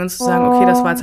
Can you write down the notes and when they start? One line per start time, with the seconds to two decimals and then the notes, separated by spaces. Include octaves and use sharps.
0.21 B3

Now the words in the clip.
und zu sagen, okay, das war jetzt